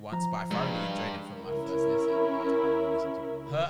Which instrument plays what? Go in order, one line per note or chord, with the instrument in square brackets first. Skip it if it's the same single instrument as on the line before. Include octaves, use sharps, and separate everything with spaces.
[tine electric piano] F3 A#5
[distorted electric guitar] G2 [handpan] G#3
[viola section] C#4 E4 A#4